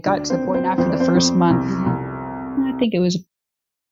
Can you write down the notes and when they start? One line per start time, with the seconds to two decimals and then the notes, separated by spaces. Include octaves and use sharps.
0.06 D2 D4 D5
0.30 C4 C5
0.42 B3
0.54 C4 C5
0.78 F2 C5
0.89 D5
1.00 C4 C5
1.15 F2
1.50 C2
1.86 C2